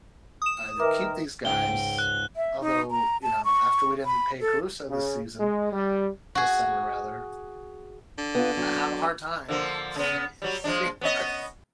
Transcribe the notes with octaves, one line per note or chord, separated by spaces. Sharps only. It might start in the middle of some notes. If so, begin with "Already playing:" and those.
D#6 E7
D#3 A#4 B4 E5 D6
C#2 G#2 G5 G7
F#6
E5
D#4
A#5
A5
C#6
B5
A4
C#3
G#3
G3
F#4 G#4
D3
B3 F4
F#3 D4
D3 F3 A#3
C#3 B3
F#3 G3
F3 G#3 D4
B3 C#4 D#5